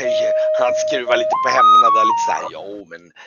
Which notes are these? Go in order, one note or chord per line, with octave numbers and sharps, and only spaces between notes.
D#5
D#5
C6
D#6
D#6
C#6
A#5